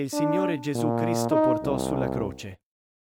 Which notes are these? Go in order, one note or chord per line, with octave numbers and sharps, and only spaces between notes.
D4
A#2
D#4
C2